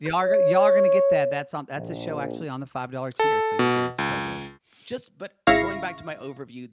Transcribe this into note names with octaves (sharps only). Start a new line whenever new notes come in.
C#5
A#1
A4
B2
C#2
G#1 C#3 E4 F5 C#6 A#6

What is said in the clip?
y'all are, gonna- y'all are gonna get that. That's on. That's a show actually on the five dollar tier, so you get it. It's so good. Just, but going back to my overview,